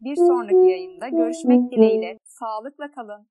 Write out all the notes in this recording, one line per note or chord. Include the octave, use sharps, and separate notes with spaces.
F4
F#4
E4
B3
A3